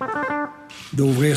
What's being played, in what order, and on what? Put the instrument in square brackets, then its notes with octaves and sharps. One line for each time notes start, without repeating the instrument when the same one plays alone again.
[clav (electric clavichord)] C4
A4
D4
C5
D4